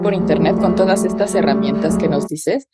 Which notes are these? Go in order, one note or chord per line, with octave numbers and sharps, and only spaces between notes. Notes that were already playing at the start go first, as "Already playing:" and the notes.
Already playing: F3 G3
F#3 G#3
G3 A3
F#3 G#3
G3 A3
F#3 G#3
G3 A3
F#3 G#3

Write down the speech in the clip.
por internet con todas estas herramientas que nos dices?